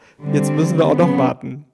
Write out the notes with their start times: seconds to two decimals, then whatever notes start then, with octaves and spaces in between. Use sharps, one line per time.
0.21 D3 G3 C4
0.92 C#3 F#3 B3